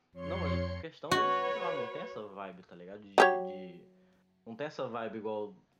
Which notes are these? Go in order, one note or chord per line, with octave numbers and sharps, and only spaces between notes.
F2 C#5 C6 C#7
F#4 B4 C#5
F#3 G4 C#5